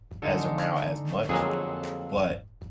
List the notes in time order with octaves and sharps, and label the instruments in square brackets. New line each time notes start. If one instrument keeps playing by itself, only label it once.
[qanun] D3 D#4 A#4 [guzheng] G#3 A4
[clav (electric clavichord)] F2 A#3 [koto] F#3 G#3 G#4 [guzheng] C4 F#4 A4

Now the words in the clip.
as around as much, but